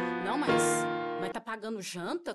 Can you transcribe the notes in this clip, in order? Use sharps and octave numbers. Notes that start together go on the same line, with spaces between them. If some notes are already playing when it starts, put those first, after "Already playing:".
Already playing: F3 B3 F#4
D#3 A#3 F4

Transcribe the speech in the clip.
Não, mas mas tá pagando janta?